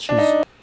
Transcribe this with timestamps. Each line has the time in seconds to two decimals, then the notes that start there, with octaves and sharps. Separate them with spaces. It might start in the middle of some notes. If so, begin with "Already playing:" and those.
0.09 D4
0.18 D#4